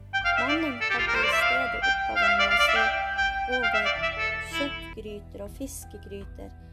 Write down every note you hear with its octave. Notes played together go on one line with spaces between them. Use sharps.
G5
F5
E5
D5
A4
G4
F4
A#4
C5
D5
E5
F5
G5
F5
E5
F5
D5
F5
D5
E5
G5
G5
G5
F5
E5
D5
E5
A4
E4